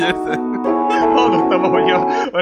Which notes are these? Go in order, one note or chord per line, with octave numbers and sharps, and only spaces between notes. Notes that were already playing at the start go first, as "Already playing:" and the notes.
Already playing: A3 D#4 F#4
B3
E4 G#4 C#5
A3
C#4 F#4 B4
A3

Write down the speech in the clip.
Hallottam, ahogy a, a